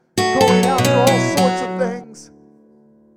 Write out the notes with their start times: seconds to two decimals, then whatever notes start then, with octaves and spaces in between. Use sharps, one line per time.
0.18 A3 F#4
0.41 A4
0.48 F#3
0.63 F#4
0.78 B2
0.85 C#4
1.07 F#3 E4
1.37 F#3 F#4